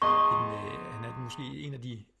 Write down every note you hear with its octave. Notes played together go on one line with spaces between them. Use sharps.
E2 D#5 C6 C#6